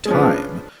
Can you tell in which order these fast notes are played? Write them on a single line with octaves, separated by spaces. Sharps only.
G#3 C#4 F3 B4 D4